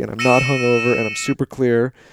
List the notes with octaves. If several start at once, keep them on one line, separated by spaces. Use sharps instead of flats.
E6 A#6 C#7 D#7 E7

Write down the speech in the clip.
and I'm not hungover and I'm super clear